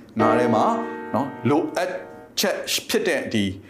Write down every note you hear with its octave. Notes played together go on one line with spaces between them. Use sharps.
A#3 D#4 F#4 A4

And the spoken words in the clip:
ငါထဲမှာနော်လိုအပ်ချက်ဖြစ်တဲ့ဒီ